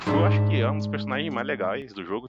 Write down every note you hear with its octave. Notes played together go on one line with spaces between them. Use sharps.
G#2 D4 E5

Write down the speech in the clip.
Fu eu acho que é um dos personagens mais legais do jogo.